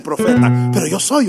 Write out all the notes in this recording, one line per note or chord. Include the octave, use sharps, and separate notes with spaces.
A3
B3
B2